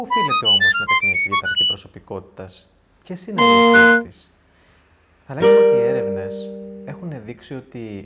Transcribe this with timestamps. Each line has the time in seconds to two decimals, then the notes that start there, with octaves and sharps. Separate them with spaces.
0.10 B5
0.29 D#6
0.45 F#7
0.60 A6
0.74 F6
0.88 C6
1.01 D7
1.14 C#7
1.32 C#6
1.44 F#6
1.56 F#7
3.38 A#3 C6
3.74 F#6
5.40 G3 A#4 D5